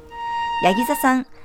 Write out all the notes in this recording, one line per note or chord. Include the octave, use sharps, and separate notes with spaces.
A#5